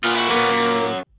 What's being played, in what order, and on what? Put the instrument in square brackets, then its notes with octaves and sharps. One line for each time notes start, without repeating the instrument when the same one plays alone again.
[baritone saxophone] A#2 [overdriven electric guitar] B3 F4
[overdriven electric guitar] E4 F#4
[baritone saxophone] A#3 [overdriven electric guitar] B3 C#4
[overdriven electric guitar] F#2